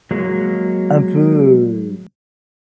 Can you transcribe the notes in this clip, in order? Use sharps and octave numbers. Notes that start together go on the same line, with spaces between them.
F#3 G#3 A#3